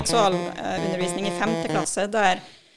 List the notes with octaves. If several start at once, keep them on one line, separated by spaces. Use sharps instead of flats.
E3
F3
E3
F3
F3
E3
D#3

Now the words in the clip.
seksualundervisning i femte klasse der